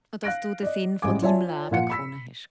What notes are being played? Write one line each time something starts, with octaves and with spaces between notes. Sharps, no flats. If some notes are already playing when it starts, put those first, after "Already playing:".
F5 F#6 A#6 D7
D5 D#5
A1 G3 G#3 G#5 D6
F4 C#5 D5 E5 G#5 A5
A#2 F3 F4 F5 F#5 C#7
B5 E6 B6